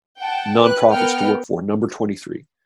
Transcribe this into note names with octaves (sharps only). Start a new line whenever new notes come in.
F#5 G5 A5
B4 F#6
B3 A#4 F#5 G5 F6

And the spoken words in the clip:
nonprofits to work for, number 23.